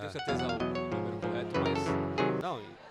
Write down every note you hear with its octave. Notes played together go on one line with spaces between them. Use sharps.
F#5
E2 B2 F#3 F5
F#5
F5
E2 B2 F#3 D#5
C#5
G#2 F3
G#2 F3
F#2 C#3 E3 B4
A#4
A4
F#2 C#3 E3
C3 D#3 F#3 G#4